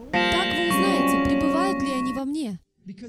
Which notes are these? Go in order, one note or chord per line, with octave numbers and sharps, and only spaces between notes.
F3 G3 A#3 F4 A#6 B6 E7
F#3 G3 C4 C#4 C#6